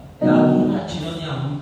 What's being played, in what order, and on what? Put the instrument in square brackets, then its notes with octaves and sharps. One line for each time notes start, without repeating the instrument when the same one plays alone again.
[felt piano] B2 F#3 B3 D#4